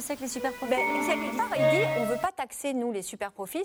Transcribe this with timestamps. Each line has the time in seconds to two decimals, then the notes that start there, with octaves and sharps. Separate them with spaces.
0.33 B4
0.77 A3 D4 G4 A#5 C#7
1.56 C#3 D#4 C#5 D#5
1.87 E5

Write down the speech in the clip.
c'est que les super profits. Mais quelque part, il dit on ne veut pas taxer, nous, les super profits.